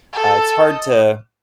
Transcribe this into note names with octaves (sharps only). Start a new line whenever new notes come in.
A4
D#5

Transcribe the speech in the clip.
uh, it's hard to